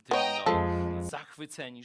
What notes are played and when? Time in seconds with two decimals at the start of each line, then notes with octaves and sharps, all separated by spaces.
0.11 B3 C#5 D#5 G5 A#5
0.46 F2 F3 G#3 A4